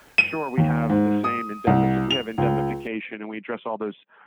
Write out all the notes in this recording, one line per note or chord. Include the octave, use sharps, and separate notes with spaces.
D#7
D#2
G#2
D#6
C2
F7
C#2